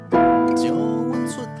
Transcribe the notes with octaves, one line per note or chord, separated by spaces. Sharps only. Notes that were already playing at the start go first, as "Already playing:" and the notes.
B3 E4 F5